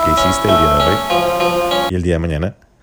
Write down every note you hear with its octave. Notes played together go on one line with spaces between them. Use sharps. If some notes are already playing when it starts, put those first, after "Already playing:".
Already playing: E4
C#4
A3
C#4
F3
F3
C#4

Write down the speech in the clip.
que hiciste el día de hoy y el día de mañana.